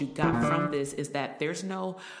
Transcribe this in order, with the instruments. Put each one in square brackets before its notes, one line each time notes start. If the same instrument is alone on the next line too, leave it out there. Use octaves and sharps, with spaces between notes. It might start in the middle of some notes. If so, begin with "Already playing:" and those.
[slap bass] E3
A#2
D3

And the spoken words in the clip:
you got from this is that there's no